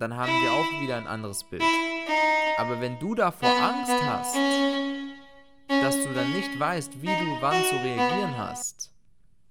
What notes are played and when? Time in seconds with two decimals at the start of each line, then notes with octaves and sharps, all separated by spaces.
0.24 E4
1.60 E4
2.07 D#4
3.42 B3
3.88 B3
4.33 C#4
5.69 C#4
6.15 C#4
7.06 D#4
7.51 F#4
7.97 B3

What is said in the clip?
dann haben wir auch wieder ein anderes Bild. Aber wenn du davor Angst hast, dass du dann nicht weißt, wie du wann zu reagieren hast,